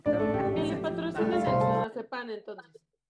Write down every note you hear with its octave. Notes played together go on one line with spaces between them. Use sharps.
A1 D4 D5
A3 A4
A1 G4
G4
F3
F3
G3 A3 A4
F4 F5
C2 C5 C6
A4 A5